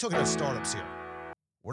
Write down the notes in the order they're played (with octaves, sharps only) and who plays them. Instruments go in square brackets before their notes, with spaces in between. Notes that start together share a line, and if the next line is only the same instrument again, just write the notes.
[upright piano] E2 E3 A3 F#4